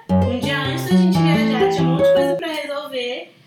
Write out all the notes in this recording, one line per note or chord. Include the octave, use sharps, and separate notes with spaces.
F#2
C5
D3
C3
F#3
E3
A3
G4
E3
C#5
C#4